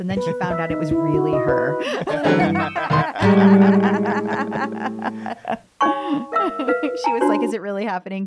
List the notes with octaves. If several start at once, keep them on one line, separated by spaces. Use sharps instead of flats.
B4
E5
D#4
E4
F#4
D#5
B4
D4
D3 E3 F#3 G#3 C4 C#4
G2 E3 C#7
D#6 E6 G6
E1 D#3 C6
A2 G3 G#3
D#4 C#5 G#5 B5 C#6
A#4 E5 F5 E6
A#4 B4 F5
G#5 A#5
D4 F4 F#4 C5 C#5 C6